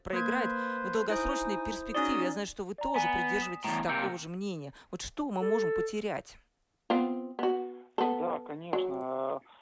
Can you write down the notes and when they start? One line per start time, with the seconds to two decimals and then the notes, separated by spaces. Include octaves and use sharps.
0.13 A#3 B4 C5 G#6
1.09 D#4 E4 C5 G#5 D#6
1.95 C#4 D#4 F#4 G#4 D5 D#5 D#6
2.78 D5 A#5
2.96 B3 G#5
3.40 D#6 B6 E7
3.64 E2 A2 A#5
3.89 C3 A#3 E6 G6 C#7
5.42 A4
6.90 B3 C4 F4
7.39 B3 F#4
7.98 B3 A4
8.73 F#3